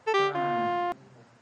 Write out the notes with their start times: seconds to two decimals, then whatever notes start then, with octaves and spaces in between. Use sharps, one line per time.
0.07 A4
0.13 G4
0.35 F4